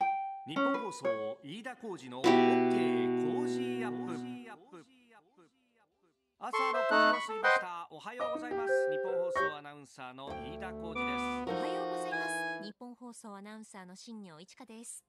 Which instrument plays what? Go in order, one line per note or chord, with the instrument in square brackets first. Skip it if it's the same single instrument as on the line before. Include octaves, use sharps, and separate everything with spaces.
[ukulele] G5
C#4
B4
C#5
[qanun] B2 E4 G4
[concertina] A4 C6 C#6
C5 E5
A3 D#4 A4 F#6
B5 C#6
A4
B4 C5 D#5 F#5 G5 C6
[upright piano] D#5 D6
D#4
G4
[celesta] C5 G6
B4 C5
[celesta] G4 C#5 A#6 [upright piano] C#6 G6
[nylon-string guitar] D2 G5 [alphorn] A3
[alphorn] B3 [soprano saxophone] D6
[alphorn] F3 [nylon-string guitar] D#4 A4 A#4 [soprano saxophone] F#4
[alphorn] E3 [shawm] G#5